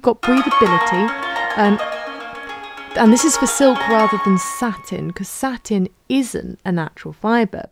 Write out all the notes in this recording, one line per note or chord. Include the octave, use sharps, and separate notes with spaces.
F4 D#6
C#4 D#6
C#4 C#6
A#3 A#5
A#3
A#3
C#4
F4
A#3 A#5
A#3 G#5
A#3 C#5
A#3 D#5
A#3 G#5
C#4
A#3
C#4
G#4
G#4
C#4
G#4
C#4 A#4
C#4 C#5
G#4 A#4
G#4 F5
G#4 G#5
C#4 A#5
G#4
C#6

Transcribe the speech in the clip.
got breathability. Um, and this is for silk rather than satin, because satin isn't a natural fibre.